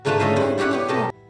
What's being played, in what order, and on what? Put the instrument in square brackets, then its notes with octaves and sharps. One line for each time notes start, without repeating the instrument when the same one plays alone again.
[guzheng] G#2 D3 A3 F4 B4 A5
C#4 E4 F4 C5 D#5 E5
G2 E4 C5
G3 E4 G4 C#5 F#5
B3 G4 C#5
B2 A3 G4 A#4 D#5 A5